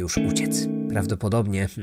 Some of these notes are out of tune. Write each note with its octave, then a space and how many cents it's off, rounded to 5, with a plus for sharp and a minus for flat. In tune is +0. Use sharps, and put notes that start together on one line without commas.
D#3 +0 A3 +0 C#4 +0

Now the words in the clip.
już uciec. Prawdopodobnie